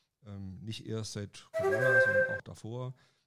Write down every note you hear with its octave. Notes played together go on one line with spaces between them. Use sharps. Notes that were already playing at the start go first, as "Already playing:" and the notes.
E5
G4
C#5
C5